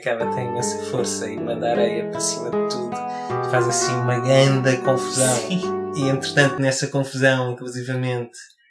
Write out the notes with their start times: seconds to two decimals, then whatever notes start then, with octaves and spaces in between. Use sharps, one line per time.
0.20 G2 A4
0.60 G#3
0.98 G2
1.37 E3
1.75 G#3
2.15 E4
2.52 G#3 G#4
2.92 B3
3.30 B2 G4
3.56 F4
3.69 A#3
3.81 F#4
4.08 B2
4.46 G3
4.84 G2 F#4
5.24 A3
5.62 G2 F#4
6.01 E3 G4
6.41 F#4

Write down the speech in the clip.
que ela tem imensa força e manda areia para cima de tudo faz assim uma grande confusão. Sim. E entretanto, nessa confusão, inclusivamente,